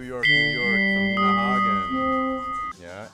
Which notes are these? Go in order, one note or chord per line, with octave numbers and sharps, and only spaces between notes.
D3 B6 C7 G7
G3
D#6
C4